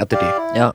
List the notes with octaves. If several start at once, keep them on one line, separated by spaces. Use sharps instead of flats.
G4 D5 F5
E4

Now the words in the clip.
ettertid. Ja.